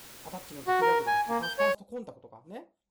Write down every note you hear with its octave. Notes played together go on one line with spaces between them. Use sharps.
F#4
A#4
G#5
A#3
G6
C#5